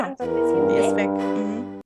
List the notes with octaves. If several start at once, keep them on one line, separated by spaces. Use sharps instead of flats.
E2 A#4 B4
G2
B4